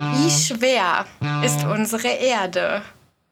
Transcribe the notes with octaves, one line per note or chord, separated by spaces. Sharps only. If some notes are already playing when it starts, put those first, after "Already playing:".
Already playing: D3
D3